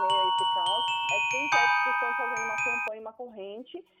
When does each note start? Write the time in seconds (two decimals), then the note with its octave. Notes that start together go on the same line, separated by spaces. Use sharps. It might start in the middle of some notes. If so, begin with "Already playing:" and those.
Already playing: A#5 C#6 F#6
0.10 F#7
0.39 F#7
0.66 G7
0.88 E7
1.09 D#7
1.31 D7
1.52 G#5 B5 D#6 G6 C#7
2.37 D7
2.58 D#7